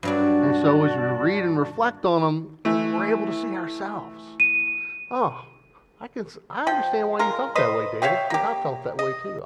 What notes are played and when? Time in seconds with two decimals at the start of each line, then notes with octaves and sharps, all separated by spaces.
0.03 G2 F#3 D4 F#4 D5 A5
2.65 E3 A3
4.40 D#7
6.67 F3 G5
7.19 G#3 F4 A#4
7.55 B4 C5 D#5
8.02 C#5 E5 F5 G5
8.30 A#3 G4
8.99 D#5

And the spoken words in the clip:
And so as we read and reflect on them, we're able to see ourselves. Oh, I can I understand why you felt that way, David, because I felt that way too.